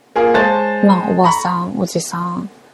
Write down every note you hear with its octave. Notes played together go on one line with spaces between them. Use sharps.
A#3 F4 G#4 A#4
G#3 C5 C#5 A5 A6
A#5 B5 C#6